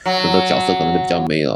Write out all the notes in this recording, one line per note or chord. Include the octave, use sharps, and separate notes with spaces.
F#3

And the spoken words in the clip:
的的角色可能就比较没有。